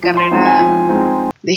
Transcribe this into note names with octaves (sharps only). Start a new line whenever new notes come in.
F3
C6
G#3 C4 D#4
G#5
F3
G#3 C4 D#4